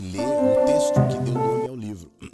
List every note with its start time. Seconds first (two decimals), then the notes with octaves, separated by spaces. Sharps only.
0.18 D4
0.38 C4
0.57 D4
0.96 C3 G#3 B3
1.35 A4